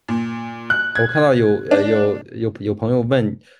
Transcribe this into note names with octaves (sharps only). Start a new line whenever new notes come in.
A#2
F#6
G#6
D4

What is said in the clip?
我看到有呃有有有朋友问，